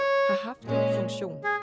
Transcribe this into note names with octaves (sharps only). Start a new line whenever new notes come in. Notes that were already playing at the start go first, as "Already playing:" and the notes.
Already playing: C#5
A#2 G#3 C#4
G#4